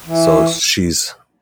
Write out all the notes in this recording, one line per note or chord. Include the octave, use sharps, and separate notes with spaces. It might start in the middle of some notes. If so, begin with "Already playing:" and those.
E3